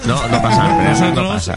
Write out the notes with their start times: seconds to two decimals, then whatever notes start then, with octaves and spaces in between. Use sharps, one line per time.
0.20 F5
0.29 A2 E5
0.49 A5
0.55 E3
0.69 G#5
0.82 A2
0.89 F#5